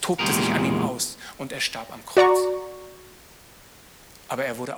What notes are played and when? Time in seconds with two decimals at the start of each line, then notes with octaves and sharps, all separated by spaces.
0.19 E2 A#2 G#3 G4 G#4 A#4
2.17 F#4 D5 A#5 C#6